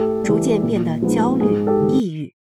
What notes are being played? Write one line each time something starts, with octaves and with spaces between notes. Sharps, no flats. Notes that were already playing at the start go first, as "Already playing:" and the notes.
Already playing: A2 G4 A4
G3
E3
A#2
F3 G#3 B3 D#4
G#2 G#4
G4 A4
D#3 G3 B3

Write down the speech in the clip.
逐渐变得焦虑、抑郁。